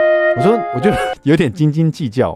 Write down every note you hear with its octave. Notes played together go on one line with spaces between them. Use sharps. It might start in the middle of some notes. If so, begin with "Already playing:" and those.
Already playing: F4 D#5
G#4 F5
C5 F#5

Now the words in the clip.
我说，我就有点斤斤计较。